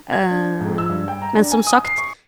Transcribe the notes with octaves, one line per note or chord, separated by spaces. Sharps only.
G#6
D4
G#2
E6
G2
G5
A#5
D4
G#5
D#6
C7
C#6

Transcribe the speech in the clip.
Uh, Men som sagt,